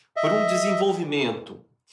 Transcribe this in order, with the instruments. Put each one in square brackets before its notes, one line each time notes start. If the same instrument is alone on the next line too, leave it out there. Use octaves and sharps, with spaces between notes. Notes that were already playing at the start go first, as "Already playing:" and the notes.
[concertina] D#5 E5